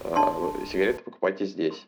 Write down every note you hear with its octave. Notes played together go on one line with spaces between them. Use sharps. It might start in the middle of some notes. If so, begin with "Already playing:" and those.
D4 A5 C6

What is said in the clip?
а, сигареты покупайте здесь.